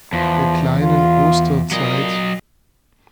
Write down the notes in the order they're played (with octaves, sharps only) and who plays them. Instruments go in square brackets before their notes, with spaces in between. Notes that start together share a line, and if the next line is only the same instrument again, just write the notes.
[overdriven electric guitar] E2 [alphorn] F3
[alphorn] F4
[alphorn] A#2 [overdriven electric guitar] F#3 D#5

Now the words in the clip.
der kleinen Osterzeit,